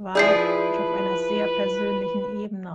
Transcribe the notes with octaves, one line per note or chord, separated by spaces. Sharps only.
F3 E4 G#4 B4 D5 G6 C7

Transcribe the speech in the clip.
war, mich auf einer sehr persönlichen Ebene